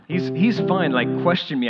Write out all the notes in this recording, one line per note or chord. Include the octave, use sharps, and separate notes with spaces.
C3
E3 G3
C3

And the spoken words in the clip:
He's he's fine. Like question me.